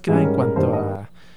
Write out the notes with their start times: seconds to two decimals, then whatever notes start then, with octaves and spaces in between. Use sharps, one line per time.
0.08 G#2 G3 C#4 G#4
0.25 A#4
0.41 A#4
0.56 G2 D#3 G3 A#3 C5
0.73 D#5